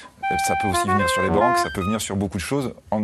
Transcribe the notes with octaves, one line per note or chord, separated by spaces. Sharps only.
G5
F4
F#4
C5
E2
F4
G6
D#6